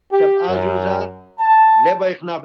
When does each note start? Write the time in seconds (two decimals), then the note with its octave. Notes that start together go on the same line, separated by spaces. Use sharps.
0.12 G4
0.49 F#2
1.39 A5